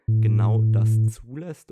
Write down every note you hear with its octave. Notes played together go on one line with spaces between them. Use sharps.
A2